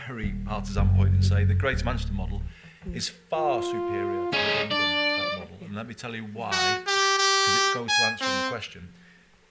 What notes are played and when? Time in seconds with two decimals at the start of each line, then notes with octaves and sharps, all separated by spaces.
0.23 D#1
0.78 F#1
1.73 D1
3.36 F4
4.33 G#3 C#4 D#4
4.71 D4 D5
6.52 F#4
6.87 G4
7.18 G4
7.89 G#5
8.21 C4